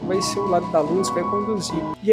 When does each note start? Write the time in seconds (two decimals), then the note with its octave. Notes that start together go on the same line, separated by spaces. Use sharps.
0.01 C#2 B2 G#3 D#4
0.12 C#6
0.22 B5
0.33 C#6
0.44 B5
0.64 B5
0.85 E1 E2 B2 G#3 B3
0.97 C#6
1.07 B5
1.19 C#6
1.69 D#3 G#3 D#4 B5